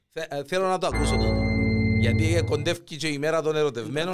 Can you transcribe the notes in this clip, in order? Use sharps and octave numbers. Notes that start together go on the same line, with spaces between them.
A1 F#2 A2 C7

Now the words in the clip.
Θε- ε, Θέλω να το ακούσω τούτο. Γιατί ε, κοντεύει και η μέρα των ερωτευμένων.